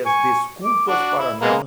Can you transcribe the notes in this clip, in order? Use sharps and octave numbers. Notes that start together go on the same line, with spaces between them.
G#5 C#6
D6
D4 F#4
E4
G#3 A#3 B3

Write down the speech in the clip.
as desculpas para não